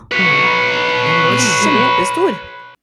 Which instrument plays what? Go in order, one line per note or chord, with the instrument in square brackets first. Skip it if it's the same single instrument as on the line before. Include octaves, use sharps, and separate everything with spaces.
[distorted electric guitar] B4 C#5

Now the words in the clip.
Mm. Enorm. Kjempestor.